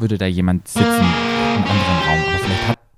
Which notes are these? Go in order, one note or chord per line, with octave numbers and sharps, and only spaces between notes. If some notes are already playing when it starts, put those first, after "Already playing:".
A#3
A#3 G#4
C#4 C5
G4
A#2 G5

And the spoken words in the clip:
würde da jemand sitzen, in einem anderen Raum, aber vielleicht hat